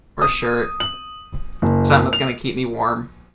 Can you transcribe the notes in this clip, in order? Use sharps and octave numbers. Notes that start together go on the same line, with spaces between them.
D#6
F#7
F#1
F7